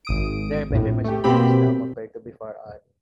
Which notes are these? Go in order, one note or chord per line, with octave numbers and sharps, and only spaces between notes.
G#1 D#6 D7
A#1 F2 A2
A3 G4
B2 A#3 C4 G4 B5